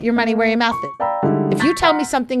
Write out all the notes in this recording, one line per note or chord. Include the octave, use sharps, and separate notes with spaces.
A#3
C#6
D5 F5 G5 A#5 B5 E6
D3 G3 G#3 D#4 E4
C#6 G6 A6 B6
F#5 A#5 C6 F6 B6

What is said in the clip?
your money where your mouth is? If you tell me something